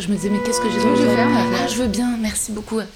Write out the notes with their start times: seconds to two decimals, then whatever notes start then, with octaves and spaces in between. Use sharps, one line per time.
0.16 A#2 B4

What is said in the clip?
Je me disais, mais qu'est-ce que j'ai dans je faire Ah, je veux bien, merci beaucoup.